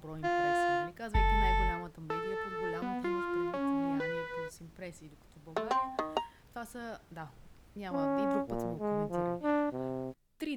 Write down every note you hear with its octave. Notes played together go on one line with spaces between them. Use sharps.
F4
F#1 A4
A4
B3
F4
C#4
B4
A3
C4
D#3
A#5
C#4
A#2
G#3
F3
D4
C3